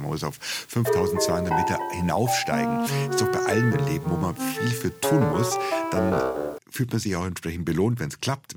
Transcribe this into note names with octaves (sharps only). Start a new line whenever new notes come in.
F4 G#4 A4 C#5 E5
E4 G4 D#5
C#4 F4 C#5 F#5 A5 A#5
F4 C#5
D5 G5
A#3
C#3
F#4
A4
C#3
D#3
C4
A4
C#3
D3
F#3
G4
E4
A2
C2
D2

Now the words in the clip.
Man muss auf 5200 Meter hinaufsteigen. Ist doch bei allem im Leben, wo man viel für tun muss, dann fühlt man sich auch entsprechend belohnt, wenn es klappt.